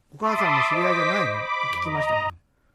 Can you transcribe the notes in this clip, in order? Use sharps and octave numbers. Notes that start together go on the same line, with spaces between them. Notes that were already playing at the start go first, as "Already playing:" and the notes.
E5 A5 B5 C6 D6 D#6
C5 D#5 D6 B6
B5 D6
D#5 A#5